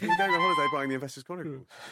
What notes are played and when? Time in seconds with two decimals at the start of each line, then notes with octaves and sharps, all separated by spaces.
0.09 A5
0.19 G5
0.29 B5
0.38 C6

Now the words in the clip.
We were going on holiday buying the Investors Chronicle.